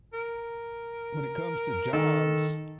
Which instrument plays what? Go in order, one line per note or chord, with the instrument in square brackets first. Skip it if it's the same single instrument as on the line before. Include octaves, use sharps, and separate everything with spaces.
[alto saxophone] A#4
[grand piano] D#3 [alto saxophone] A4